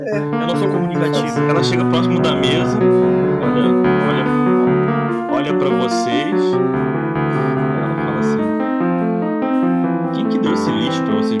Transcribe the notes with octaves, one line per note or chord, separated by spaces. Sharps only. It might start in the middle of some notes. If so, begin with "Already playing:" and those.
D3
A#3
D3
F3
D3
A#3
D3
B2
B3
F#3
C#2
B2
B3
F#3
C#2
D3
B3
F#3
D2
D3
B3
F#3
D2
A#3
F4
D4
F#3
A#3
F4
D4
F#3
C3
D2
E3
D2
C3
D2
E3
D2
A3
D#4
C4
F3
A3
D#4
C4
F3
E3
C4
A3
G2
E3
C4
A3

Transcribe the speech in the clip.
É, eu não sou comunicativo. Ela chega próximo da mesa, olha, olha, ó, olha para vocês. Aí ela fala assim: Quem que deu esse lixo pra vocês